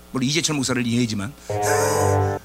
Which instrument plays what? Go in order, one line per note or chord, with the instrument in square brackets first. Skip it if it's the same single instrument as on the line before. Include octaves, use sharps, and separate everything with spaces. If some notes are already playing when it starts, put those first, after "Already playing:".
[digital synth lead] G#2
[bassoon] D3
[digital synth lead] G2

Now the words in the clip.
물론 이재철 목사를 이해하지만